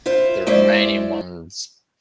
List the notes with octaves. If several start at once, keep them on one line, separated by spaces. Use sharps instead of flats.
E4 F4 C5
G#3 C#4 E4 C5 D5